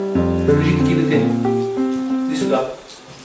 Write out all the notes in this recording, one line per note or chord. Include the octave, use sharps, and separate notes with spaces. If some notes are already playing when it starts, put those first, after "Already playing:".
Already playing: G3
F2
D3
C4
A#2
G4
C4
C4
G3